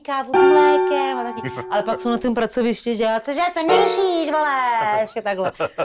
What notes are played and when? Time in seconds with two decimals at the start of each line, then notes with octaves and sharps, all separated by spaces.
0.34 F#4 G5 A5 F6
3.68 F#4 A4 A#4 D5 F5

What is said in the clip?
kávu s mlékem a taky, ale pak jsou na tom pracovišti, že cože, co mě rušíš, vole, ještě takhle.